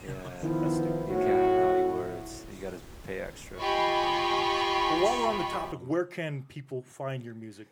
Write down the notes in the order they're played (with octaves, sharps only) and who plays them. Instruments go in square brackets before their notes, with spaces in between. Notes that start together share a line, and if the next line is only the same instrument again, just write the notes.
[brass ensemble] D#3 F3 B3 [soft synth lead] E4
[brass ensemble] A2 F#4
[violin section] F4 G4 D#5 G#5 B5 C#6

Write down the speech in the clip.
Yeah, That's stupid. you can't have naughty words. You got to pay extra for naughty words. Well, while we're on the topic, where can people find your music?